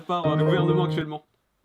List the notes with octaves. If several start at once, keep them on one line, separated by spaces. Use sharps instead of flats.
D#3 D#5
A#4
C5
D#3
A#4